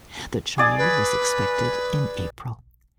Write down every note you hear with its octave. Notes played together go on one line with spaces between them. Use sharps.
G#4 D5 G#5
B4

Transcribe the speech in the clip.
The child was expected in April.